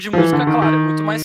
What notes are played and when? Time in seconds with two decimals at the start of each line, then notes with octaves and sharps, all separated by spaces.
0.13 F3
0.18 E3
0.33 D3
0.47 D#3
0.62 D#3